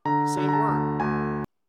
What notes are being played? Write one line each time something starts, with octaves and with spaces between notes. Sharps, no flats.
D3 A#5
D3
A#5
A5
D2
D2 G#5